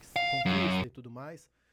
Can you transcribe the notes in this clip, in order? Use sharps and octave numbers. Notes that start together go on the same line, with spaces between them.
F5
F#2